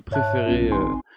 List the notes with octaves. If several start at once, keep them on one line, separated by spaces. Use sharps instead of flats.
G#2 C#5 E5 A5 F#6
B1 B3 C#4 F4
G#1 C4 D#4 G#5 C6